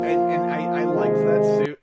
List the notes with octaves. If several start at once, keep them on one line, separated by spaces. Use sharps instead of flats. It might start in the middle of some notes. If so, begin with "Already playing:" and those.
Already playing: F3 A#3 F4
C3 D#3 G#3